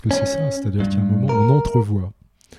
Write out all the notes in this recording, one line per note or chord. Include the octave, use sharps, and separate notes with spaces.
C#4
G2
A#4